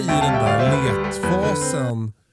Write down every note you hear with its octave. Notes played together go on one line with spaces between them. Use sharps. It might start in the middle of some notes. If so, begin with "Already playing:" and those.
Already playing: C3
D2 E5 G5
F5 A5
G3
E5 G5
D2 D5 F5
C5 E5
D2
B4
G3
G3
E2 B4
D3 B4
C4